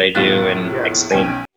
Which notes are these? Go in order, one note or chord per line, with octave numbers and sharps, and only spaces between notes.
A#1 E2 A2 F5 F#6 A6
B1 C#4 G5 G#5 D#7